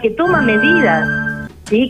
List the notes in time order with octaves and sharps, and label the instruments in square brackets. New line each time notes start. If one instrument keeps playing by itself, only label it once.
[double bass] D3 A3 [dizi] G6